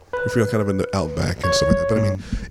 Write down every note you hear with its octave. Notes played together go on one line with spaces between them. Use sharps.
B4
C#5